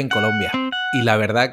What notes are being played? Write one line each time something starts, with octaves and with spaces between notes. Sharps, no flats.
F#5
C4
F#5